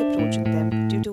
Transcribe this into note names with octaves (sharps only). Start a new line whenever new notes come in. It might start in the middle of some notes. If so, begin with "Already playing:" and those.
Already playing: D4 C5 E5
A2
A2
A2